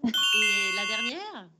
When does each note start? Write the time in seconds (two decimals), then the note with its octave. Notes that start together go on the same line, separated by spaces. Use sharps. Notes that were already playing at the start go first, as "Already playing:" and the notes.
0.14 C#6 F#6 G7
0.23 F7
0.33 E7
0.42 C7